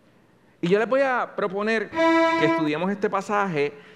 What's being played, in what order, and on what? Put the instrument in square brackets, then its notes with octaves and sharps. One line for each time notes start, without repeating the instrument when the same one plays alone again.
[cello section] E4